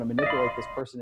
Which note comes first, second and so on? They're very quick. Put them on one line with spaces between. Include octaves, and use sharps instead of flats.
D5 D#5 F5 B5 C6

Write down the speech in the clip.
to manipulate this person.